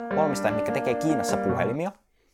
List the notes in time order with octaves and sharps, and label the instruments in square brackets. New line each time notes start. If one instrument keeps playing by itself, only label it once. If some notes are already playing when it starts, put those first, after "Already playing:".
Already playing: [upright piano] A#3
G3
D4
D4
A#3
D4
A#3
G3
B2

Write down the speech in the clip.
valmistajat, mikä tekee Kiinassa puhelimia,